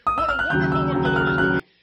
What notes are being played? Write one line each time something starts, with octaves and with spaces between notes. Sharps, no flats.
D#6
E6
F6
F#6
D#2 C#3 F#3 G6
E6
D#2 C#3 F#3
F#6
F6
F6
C#3 F#3 F#6